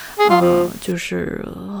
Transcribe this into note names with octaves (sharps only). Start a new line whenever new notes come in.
G#4
F4
F3